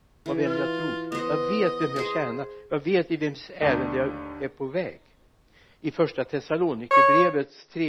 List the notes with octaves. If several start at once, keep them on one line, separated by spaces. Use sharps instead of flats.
E3
F4
B3 C5 D#5
G#4 C5
D#2 D3 D#3 A3 D4 A#4 D5
C#5